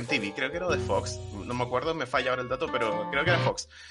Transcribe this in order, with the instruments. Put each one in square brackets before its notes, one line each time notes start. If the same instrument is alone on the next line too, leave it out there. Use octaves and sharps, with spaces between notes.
[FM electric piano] A4 A#4 C5 D5 G5 G#5
B1 F#2 A#2 F#4 D#5
[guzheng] C#5
D4
F3
[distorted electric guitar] B1 C5 [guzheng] C4 G4